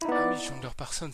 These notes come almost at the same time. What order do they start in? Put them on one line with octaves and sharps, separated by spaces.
E4 D#4 B3 D5